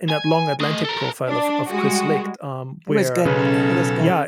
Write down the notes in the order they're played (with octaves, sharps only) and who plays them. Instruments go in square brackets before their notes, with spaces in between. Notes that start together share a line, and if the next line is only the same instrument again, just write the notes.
[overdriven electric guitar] G#5
A3 D#5
A4 A#4
[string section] D4
G3 G#3 F#4
[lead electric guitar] B1 [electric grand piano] C#3 B4 [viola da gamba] C#4 A4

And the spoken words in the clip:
in that long Atlantic profile of, of Chris Licht. Um, where, it was good. It was good. Yeah,